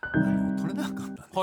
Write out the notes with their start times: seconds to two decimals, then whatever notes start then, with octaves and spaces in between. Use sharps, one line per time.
0.03 F#6
0.14 C3 D#3 G3 G6